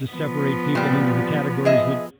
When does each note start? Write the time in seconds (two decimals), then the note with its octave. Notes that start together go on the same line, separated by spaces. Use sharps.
0.12 F3 B3
0.75 A#2 G3
1.65 G#4 D#5 E5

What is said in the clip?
to separate people into the categories that